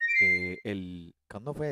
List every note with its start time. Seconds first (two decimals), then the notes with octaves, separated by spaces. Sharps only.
0.01 A#6
0.08 D7
0.15 C7